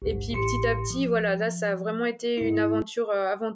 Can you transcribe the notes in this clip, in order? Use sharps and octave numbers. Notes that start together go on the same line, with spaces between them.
A1 D2 G#2
A1 A2 G4 C6 C#7
F3
G#2 E4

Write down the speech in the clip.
Et puis petit à petit, voilà, là, ça a vraiment été une aventure euh, avant